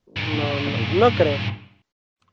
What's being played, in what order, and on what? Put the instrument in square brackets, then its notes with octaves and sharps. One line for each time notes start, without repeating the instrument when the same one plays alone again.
[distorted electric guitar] G2 A#2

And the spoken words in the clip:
No, no, no creo.